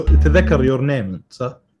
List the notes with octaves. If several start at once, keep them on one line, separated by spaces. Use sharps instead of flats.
D2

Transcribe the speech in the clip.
تتذكر Your Name صح؟